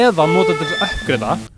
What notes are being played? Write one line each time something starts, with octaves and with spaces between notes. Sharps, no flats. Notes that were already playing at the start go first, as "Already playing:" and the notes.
A4
A6
A2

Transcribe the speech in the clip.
eða nota til þess að uppgreita